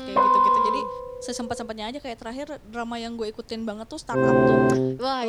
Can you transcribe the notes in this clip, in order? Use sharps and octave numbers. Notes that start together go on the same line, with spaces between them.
B4 C5
D2 A2 C3 C5